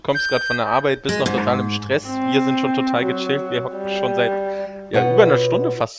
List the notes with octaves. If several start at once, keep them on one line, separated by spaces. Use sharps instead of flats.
G6
G#3
G#2
C4
F#3
G3
B2 F4 B4 C#5 F#5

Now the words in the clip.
kommst gerade von der Arbeit, bist noch total im Stress. Wir sind schon total gechillt. Wir hocken schon seit ja, über einer Stunde fast